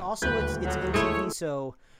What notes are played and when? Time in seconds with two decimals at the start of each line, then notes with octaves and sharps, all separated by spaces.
0.22 D#1 D2 B4 G6
0.65 A2 F#3
0.94 G#3 A3 E4 C#5